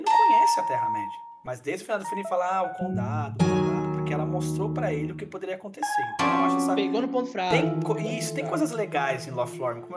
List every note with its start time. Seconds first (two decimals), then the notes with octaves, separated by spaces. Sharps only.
0.06 A5 A#5
2.05 A#5
2.25 E5
2.64 F#5
2.81 F#3
2.94 A2
3.39 D#2 D#3 F#3 G#5
5.83 G#5
6.19 F3 C4 C#4 F#4 B4 D5
7.51 D#3 E3 F4 A4 E5